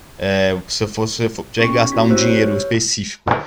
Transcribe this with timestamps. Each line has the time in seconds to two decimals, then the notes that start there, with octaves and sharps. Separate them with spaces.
1.58 B3 C#4 D#4 G#4 C#6
1.92 C4 E4 F#4 G#6 B6
2.10 G4 C5 C#5 E6 F#6
2.37 B4 C#5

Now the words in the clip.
É, se for- tiver que gastar um dinheiro específico,